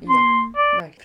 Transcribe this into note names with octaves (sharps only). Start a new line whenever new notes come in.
C6
D5